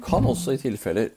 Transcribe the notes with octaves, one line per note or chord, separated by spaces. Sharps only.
F#3
D3
A2
F3